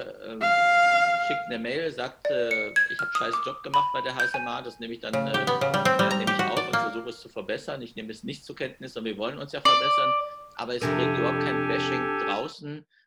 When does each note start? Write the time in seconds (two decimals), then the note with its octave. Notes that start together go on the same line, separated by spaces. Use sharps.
0.41 F5
2.25 D5
2.51 C#7
2.76 G#6
2.99 F6
3.15 D#6
3.33 D6
3.74 B5
4.20 G6
4.34 G#5
5.13 C#3
5.34 G4
5.47 B3
5.61 C#3
5.74 G3
5.85 C4
5.99 G3
6.11 A#5
6.27 G4
6.39 F#4
6.57 D5
6.73 A#3
9.65 D5
10.81 F2 C3 D4 G4 A4 A#4 G#5